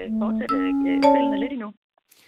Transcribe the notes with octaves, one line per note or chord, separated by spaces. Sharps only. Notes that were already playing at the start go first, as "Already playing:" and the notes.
A3
C#4 E6
C#5 D5 A5